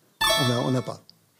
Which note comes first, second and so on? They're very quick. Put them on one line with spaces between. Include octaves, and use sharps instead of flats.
A5 D6 C#6 E5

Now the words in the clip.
on n'a pas.